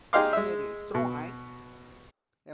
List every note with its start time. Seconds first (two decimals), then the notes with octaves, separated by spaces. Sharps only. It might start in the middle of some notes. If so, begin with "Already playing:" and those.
0.13 D#4 G4 G#4 F5 C6 D6
0.33 G#3 E5
0.95 B2